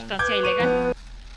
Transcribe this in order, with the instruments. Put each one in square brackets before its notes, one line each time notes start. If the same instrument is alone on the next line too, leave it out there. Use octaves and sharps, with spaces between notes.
[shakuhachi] B4 [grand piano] D6 G6 G#6
[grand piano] C#6 D#7 F7
F3 B3